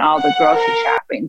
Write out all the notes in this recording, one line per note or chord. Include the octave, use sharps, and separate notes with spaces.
F#5
A#4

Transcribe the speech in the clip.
all the grocery shopping.